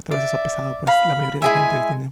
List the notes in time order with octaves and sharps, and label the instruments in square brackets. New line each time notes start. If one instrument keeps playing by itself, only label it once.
[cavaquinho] D5 [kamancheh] E5
[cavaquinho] F5 [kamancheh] B5
[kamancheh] G#3 G#5 [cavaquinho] E4 G#4 E5